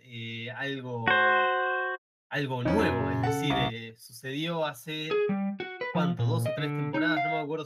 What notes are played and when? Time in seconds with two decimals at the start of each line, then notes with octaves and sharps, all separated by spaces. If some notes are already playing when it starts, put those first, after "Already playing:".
1.08 F#4 C5
2.65 F2 C#4 D#4
2.79 F#2
3.01 C#3
3.23 A4 F#5
3.50 C2
5.11 G#4
5.29 G3
5.60 F#4
5.81 B4
5.95 F3
6.19 A#2
6.46 D#5
6.58 D3
6.94 D#4
7.17 F5